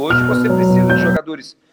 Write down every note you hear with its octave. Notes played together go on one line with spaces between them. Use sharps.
B2 F6
B3
F#3
B2
F#3 G6